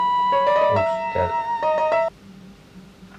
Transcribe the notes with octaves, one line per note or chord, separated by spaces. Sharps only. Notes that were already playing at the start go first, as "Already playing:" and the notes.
Already playing: B5
C#5
D5
D#5
D5
E5 A#5
D#5
D#5
E5